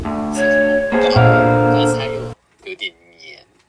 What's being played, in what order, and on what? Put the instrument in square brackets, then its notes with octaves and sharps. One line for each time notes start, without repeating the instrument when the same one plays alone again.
[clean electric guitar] D2
[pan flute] C#5
[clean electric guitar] A#3 B3 G#4 [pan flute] C5
[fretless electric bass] A#2 [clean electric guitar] D3 A#4 F5